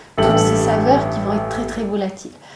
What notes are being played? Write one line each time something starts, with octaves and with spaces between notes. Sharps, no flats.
A1 G2 G4 A4 E5 F#7